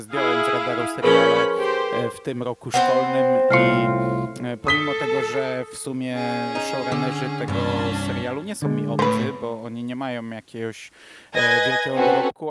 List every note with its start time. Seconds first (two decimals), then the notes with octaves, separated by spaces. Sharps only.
0.12 E4 G#4 F5
1.03 F3 C#4 G#4 A#4 B4 B5
1.57 G4 C5
2.74 B3 C4 C5 F#5
3.50 C2 A2 F4 F6 C7 C#7
4.67 A4 D#6 B6 G7
6.11 C#4 G#4
6.55 D#4
6.92 D3
7.48 C2 G2 C#4 D4 A5
8.62 D3 G#3
8.99 A2 B4 C5
11.34 B4 D#5 G#5 G#6 A#6
11.94 C4 C#4 F#4 A4 B4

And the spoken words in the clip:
zdjąłem z radaru seriale e, w tym roku szkolnym i e, pomimo tego, że w sumie showrunnerzy tego serialu nie są mi obcy, bo oni nie mają jakiegoś e, wielkiego dorobku,